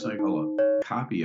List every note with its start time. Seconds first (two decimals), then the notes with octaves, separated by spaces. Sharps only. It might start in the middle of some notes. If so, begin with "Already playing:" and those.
Already playing: D#4 C5
0.19 D#4
0.59 C#5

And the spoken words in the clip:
something called a copy